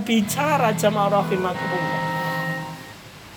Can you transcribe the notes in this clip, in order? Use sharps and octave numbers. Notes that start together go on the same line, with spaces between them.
E2 B2
A3 B4
D#3 E3 C4 A#5